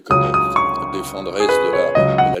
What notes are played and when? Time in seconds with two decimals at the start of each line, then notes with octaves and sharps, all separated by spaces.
0.10 C#2 C#3 F#3 D#6
0.34 D#6
0.56 C#6
1.40 G#4
1.49 B4
1.73 C#5
1.95 C#2 C#3 F#3 D#5
2.18 F#5